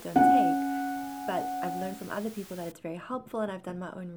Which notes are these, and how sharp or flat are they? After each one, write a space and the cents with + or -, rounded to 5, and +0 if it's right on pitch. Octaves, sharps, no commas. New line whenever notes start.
C#4 +0 F#5 -10